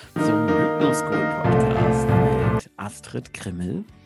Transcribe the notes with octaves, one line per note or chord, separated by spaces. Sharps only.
D#3 A#3 D#4 A#4
D#3 A#3 D#4 A#4
D#3 A#3 D#4 A#4
D#3 A#3 D#4 A#4
C2 A#2 F3 A3
C2 A#2 F3 A3
C2 A#2 F3 A3
A#2 F3 A3